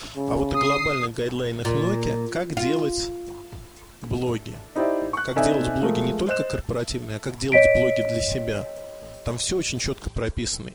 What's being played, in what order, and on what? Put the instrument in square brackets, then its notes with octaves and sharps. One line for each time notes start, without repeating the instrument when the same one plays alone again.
[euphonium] C#3
[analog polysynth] D#6 C7
[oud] A#2
F4
[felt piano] D#4 E4 G4 C5 D5 E5
C#6 F#6
C4 D#4 A4 D5 E5 G#5
F3 G#3 A3 A#4
C5 D#5 F#6 E7
[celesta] C#5 D#5 B6 D7